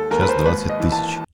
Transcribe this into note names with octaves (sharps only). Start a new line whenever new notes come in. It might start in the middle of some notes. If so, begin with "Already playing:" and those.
Already playing: D#2 A4
D#2 A#4
B4
C5
G#1 B4
D#5
E3
A5